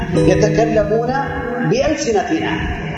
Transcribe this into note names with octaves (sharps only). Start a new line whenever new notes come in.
D#3 D#4 G4 B4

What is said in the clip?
يتكلمون بألسنتنا.